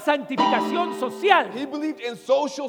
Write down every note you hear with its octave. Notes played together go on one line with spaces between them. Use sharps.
A3 D#4 G4 B5